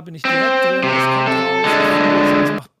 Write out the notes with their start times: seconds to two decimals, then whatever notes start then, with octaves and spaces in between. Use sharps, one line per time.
0.25 C4
0.83 C3
1.27 A4
1.65 D3 G#3